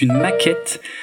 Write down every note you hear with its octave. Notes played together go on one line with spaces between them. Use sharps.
E5
D5
A#4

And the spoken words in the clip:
une maquette